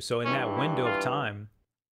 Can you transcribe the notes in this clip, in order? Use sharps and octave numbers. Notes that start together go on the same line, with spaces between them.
G2 E3 C#4
E4
F4